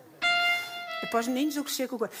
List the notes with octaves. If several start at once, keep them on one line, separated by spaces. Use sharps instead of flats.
F5
E5